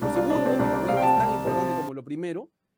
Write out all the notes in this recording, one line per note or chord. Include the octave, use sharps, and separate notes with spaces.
C2 D4
F4
C3 F3 D4
C4
C2 D4
D5
D5
C3 F3 F5
G5
A5
C2
C3 F3